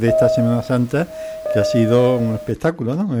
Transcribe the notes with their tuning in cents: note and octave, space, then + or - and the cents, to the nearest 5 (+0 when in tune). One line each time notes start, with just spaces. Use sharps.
D#5 +35
D#5 -40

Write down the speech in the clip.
de esta Semana Santa, que ha sido un espectáculo, ¿no?